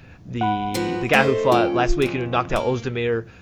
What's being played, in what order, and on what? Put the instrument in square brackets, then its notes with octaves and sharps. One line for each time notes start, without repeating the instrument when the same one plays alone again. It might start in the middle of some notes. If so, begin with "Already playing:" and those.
[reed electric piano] F#5 B5
[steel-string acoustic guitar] F3 B3 F#4
A3 D#4 C5
[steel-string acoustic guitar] F2 C#4 G5 [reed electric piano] F4
[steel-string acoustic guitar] F2 C#3
A#3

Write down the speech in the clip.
the the guy who fought last week and who knocked out Ozdemir.